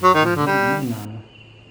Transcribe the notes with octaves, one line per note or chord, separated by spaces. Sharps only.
F#3
D#3
F3
D3
G3